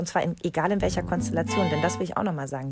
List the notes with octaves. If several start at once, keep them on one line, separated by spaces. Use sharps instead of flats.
G#1 F2
G2 A3 B3
A4 F#5 C6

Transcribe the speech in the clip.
und zwar in, egal in welcher Konstellation. Denn das will ich auch nochmal sagen.